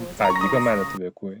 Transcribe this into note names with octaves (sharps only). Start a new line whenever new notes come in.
A#5
C#6
A#6
D#6